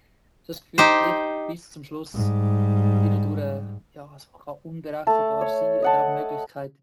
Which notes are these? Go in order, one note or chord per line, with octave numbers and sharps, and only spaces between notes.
D#4 G4 C5
G#2 G3
A3 A5
C#5
D#5 F#5 A5